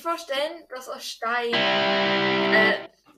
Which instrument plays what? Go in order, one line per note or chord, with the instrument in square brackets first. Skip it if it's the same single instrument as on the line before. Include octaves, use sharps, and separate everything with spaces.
[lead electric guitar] G3 E4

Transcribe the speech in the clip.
vorstellen, dass aus Stein. Äh,